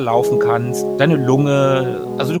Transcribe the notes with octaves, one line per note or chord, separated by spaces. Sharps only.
C#3 E3 G#3 G#4
C#3 G#3 F#4
A2 G#3
B2 F#3 F#4
B2 G#3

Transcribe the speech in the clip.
laufen kannst, deine Lunge. Also du